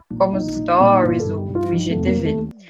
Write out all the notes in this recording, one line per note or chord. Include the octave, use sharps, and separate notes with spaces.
A#1
A#1 D#4
A#1
A#2
D#4
G1 F4
A4
G2
G4
G2
F4
F3 D#4
A3
F1
A#3
D#2
A3